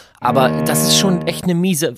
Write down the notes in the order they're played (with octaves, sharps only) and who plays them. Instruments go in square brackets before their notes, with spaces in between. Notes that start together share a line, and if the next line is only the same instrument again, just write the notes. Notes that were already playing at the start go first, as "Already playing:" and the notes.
[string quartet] D#2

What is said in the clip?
aber das ist schon echt eine miese.